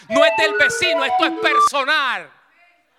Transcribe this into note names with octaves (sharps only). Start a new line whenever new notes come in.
E5
A5
G#4
F#6
A#4
E5
B5
F#5
E4
A4
D6